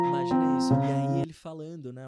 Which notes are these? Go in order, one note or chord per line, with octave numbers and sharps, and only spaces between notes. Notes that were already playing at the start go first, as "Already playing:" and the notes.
Already playing: F3 A#5
C4
C#3